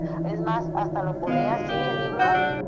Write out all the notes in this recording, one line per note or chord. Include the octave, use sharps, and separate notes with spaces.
G#3 B3 F5
G4
F#4 F#5 E6 G6
D4